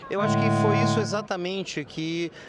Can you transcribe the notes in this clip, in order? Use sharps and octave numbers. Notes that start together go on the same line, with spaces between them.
A2 D3 G#3 A3